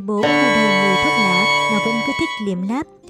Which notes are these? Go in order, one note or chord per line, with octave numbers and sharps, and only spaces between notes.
D3 B5 C#6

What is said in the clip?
bố phủ đầy mùi thuốc lá, nó vẫn cứ thích liếm láp.